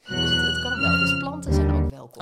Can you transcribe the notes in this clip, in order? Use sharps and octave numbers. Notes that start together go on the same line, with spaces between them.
E2 B2 F#3 F#6
F2 C#3 F3 F6
D#2 D3 G3